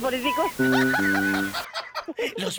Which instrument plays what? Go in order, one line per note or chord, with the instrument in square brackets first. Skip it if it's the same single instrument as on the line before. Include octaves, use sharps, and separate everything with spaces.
[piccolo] B5
[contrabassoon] C3 [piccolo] F#6
[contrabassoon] G2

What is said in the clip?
políticos? Los